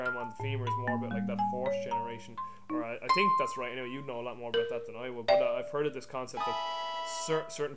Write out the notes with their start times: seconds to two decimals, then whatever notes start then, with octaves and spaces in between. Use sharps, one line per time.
0.06 F6
0.20 A5
0.40 A2
0.67 B5
0.88 A#3
1.11 G3
1.39 G#5
1.66 C#5
1.91 A#5
2.38 C6
2.70 D#4
3.09 C6
4.54 A#4
5.28 D5 E5 G5
6.37 E5 G#5 A5 B5 D#6